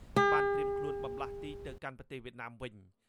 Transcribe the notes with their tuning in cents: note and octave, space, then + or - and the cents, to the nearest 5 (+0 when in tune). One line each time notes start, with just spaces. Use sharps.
G4 +45